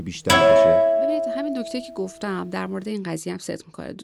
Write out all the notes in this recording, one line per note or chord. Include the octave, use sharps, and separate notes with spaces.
E4 C#5